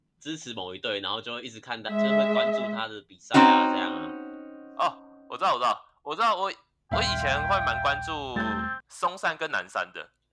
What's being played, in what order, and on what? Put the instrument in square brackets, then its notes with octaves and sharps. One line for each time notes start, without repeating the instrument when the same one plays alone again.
[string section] G#3 E5
[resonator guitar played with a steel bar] C4 C#4 D#4 F#4
[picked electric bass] A#1 D#2 G3 [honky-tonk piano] E5 F5 C6 [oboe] G5
[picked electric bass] E1 G3 A3 [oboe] C4 [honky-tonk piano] G6 A6